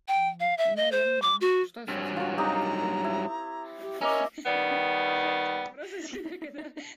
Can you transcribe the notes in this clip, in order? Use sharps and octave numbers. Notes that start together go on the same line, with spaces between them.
G5
F5
E5
D#5
C5
D6
F#4
G2 F#3 C4
F4 F#4
C4 D#4 G4 A#5
E4
G4
C#4 A#4 D#5 E5 D6
D#3 G3 B3